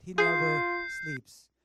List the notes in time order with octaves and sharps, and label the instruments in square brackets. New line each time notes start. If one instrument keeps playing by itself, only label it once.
[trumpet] F4 [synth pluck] G#4 [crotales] G6 C7